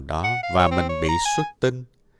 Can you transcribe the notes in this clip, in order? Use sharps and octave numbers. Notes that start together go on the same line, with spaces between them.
F#5
F5
C#5
C4
C#5
A#5
G#5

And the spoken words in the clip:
đó và mình bị xuất tinh.